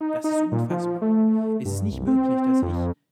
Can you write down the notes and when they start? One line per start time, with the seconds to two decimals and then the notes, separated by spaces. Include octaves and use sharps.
0.01 D#4
0.24 D#4
0.52 A#2
0.70 F3
1.02 A3
1.65 G2
1.91 C2
2.07 C4
2.63 F2